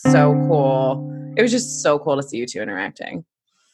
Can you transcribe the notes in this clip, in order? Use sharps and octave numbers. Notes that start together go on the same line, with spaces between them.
D3 C4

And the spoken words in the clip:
so cool. It was just so cool to see you two interacting.